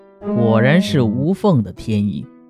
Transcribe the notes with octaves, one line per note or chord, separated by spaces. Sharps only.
G#3
G2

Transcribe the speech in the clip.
果然是无缝的天衣。